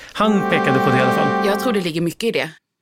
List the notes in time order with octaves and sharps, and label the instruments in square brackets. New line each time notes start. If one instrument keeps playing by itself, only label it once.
[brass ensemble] G3 A3 C4 F#4 G4